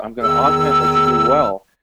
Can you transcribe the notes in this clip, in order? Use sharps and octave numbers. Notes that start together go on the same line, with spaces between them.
E2 D#3 G#4 E6